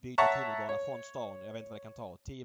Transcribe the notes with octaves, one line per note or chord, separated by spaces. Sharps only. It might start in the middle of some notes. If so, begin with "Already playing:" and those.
C#5 E5 F#5 A5 A#5 C#6
C#5